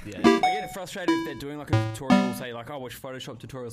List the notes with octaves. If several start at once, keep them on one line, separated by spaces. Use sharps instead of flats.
A#3 E4 G4
F#5
E4
A2
G3 B3